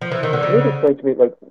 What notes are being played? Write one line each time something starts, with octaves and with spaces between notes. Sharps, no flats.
F3
E3
D#3
D3
C#3